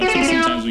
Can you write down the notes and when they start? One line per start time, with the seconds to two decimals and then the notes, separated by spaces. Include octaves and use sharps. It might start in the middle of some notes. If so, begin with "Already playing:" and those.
0.01 F#4
0.08 A4
0.15 F4
0.22 C#4
0.28 E4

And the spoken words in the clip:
I think sometimes we